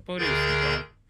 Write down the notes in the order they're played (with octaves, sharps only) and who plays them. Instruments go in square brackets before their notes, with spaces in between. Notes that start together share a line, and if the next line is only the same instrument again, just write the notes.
[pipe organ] D2 D3 G#4 A#4 G6 A6